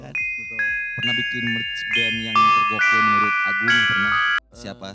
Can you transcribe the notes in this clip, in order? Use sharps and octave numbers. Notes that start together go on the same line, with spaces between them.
C7 D#7
G#6
C#7 F7
A6
C7 D#7 G7
D6
F#6 B6 D7
D6
F6 G#6 C#7 F#7
D#6